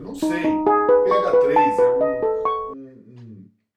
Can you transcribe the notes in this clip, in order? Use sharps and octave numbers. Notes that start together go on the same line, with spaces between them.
D#4
D#4
G#4
B4
C#6
B4
A5
B4
D#5
A4
C#6